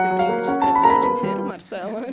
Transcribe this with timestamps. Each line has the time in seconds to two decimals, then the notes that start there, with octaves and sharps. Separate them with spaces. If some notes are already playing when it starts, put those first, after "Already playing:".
Already playing: F#3 F#5
0.10 F#3
0.19 F5
0.29 A#3
0.47 C#4 F#5
0.62 C#4 A5
0.75 B5
0.84 A#3 A#5
0.90 B5
1.03 B3 B5
1.23 G3